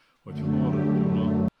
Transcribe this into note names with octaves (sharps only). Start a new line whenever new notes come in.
F#2 D3 F#3 A3
G4